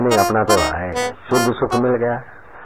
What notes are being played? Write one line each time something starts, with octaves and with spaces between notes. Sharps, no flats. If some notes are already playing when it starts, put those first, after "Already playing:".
D#4
F4
F4
D#4
B3
F4
F#4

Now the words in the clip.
नहीं अपना तो है शुद्ध सुख मिल गया।